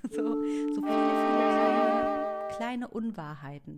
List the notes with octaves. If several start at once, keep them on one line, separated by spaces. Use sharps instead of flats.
D4 A4
A3 D#4 G4 D#5